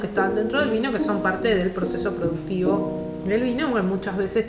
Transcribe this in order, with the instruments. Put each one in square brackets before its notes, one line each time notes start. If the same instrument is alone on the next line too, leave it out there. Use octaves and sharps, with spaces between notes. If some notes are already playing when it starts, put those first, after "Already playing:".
Already playing: [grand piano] G#3
B3 F4 A#4
G#3
B3 D#4
F#3
B3 F4 A#4
D#3
F#3 B3 D#4 A#4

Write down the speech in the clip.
que estaban dentro del vino, que son parte del proceso productivo del vino, porque muchas veces